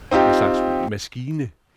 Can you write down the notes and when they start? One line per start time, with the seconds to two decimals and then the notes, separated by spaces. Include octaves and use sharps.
0.11 C4 D#4 F4 G4